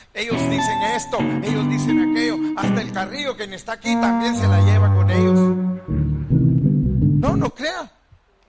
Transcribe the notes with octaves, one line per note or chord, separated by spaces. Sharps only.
E2 B2 C#4 E4
A5
C#3 F#3 A#3 D#4
D3 B3
D#4
B2 G3 G#3 B3
A#3
G2
F#3
D2 A2 D#3
A1 C3 D#3 E3
D3 G3 B3
C2 B2
G#2 D3
A1 C#3 G#3